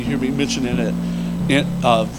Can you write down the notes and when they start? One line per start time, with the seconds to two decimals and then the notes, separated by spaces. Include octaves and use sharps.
0.05 F3 A#3 C#4
0.72 F3 A#3 C#4
1.40 C#3 F3 G#3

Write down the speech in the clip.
You hear me mentioning it in uh,